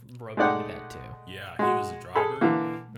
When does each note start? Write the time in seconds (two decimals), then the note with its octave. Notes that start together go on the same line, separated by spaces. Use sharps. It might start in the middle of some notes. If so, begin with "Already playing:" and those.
0.37 G#3 A3 D#4 D5 F#5 G5
1.59 G#3 F#4
2.15 G#4 A4 B5 E6
2.41 D3 E3 A#3